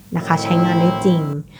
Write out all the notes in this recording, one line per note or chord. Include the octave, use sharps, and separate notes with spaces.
A2 D#3 F#3 C4 E4